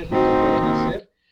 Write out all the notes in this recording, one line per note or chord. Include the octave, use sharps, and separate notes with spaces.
A2 C4 D#4 F#4 C5
D#3 A#3